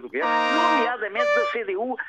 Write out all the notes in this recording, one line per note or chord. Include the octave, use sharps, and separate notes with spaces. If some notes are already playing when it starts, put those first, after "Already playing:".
A#3 D#4 C5 A#5 D6
D5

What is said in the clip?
do PS, nomeadamente da CDU,